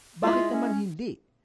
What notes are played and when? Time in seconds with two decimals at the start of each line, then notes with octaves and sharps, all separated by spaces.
0.23 G#3 E4 F4
0.53 C#4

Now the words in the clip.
bakit naman hindi?